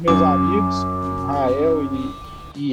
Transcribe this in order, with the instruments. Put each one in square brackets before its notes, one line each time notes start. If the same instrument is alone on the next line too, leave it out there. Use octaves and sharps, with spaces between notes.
[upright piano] F#2 [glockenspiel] D6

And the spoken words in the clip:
meus amigos, o Rael e, e